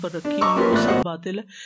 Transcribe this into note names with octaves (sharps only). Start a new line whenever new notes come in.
D4
D#5 A5 A#5 C#6 D6 E6
A#3 C#4 F4 G4 A#4 B4
A1 A3 B3 A4 D5 F#6
B3 F#4 C5 D#5 F5 F#5